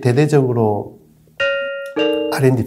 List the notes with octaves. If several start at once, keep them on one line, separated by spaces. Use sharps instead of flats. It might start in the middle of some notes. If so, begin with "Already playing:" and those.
C#5 F6 A#6 D#7 F7
D#4 A4 A#4 D5 F7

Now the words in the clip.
대대적으로 R&D